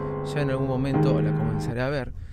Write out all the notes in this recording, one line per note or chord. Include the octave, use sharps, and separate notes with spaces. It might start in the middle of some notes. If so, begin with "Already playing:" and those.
Already playing: G1 G#3 C4
D#2 D#3 G#3